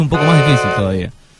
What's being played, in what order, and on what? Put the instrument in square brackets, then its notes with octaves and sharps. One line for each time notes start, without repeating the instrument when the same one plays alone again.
[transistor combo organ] F#4 C5 D#5 [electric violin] A4 D5